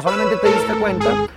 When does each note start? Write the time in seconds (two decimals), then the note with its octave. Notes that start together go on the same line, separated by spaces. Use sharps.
0.06 B4 C#5 B5 E6
0.45 A2 A3 A4 A#4
0.89 G#1
1.00 G#4